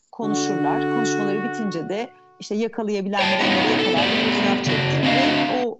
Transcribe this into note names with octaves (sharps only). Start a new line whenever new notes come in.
D3 F#4
C#5 G5 A5
B3 C#4 D#4 F4 F#4
A4
A3 B3 G4 D5
C#3 F#4
C4 D4 F#4 D#5 F5